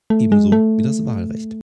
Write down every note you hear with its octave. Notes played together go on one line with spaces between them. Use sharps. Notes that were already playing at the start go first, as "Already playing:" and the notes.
A3
G#3
A3